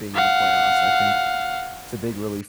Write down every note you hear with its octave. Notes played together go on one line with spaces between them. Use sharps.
F5 F#5